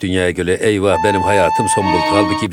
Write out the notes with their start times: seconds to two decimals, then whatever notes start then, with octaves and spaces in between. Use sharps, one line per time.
0.92 A5
1.83 D#4 A#5 C#6